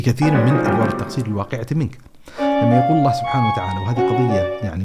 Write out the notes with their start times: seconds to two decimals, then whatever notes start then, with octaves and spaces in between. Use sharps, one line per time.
0.22 B3 D4 F#5 G#5
0.35 F#3 G#3 B3 C#4 D4
0.50 F3 D#4
0.65 G2 A#2 C#3 F3 F#3 G4
0.80 D3 G3 A3 C5
2.38 C#4 D5
2.72 F5
3.25 G#5 C#6
3.60 A#5
3.95 C#4 F#4
4.31 D5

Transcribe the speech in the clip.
كثير من أدوار التقصير الواقعة منك. لما يقول الله سبحانه وتعالى وهذه قضية يعني